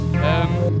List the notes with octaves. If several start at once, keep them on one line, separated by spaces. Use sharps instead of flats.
F3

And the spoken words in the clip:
Ähm,